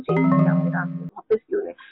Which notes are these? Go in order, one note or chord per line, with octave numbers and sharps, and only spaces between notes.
E3
C4
F#3
D#3
F3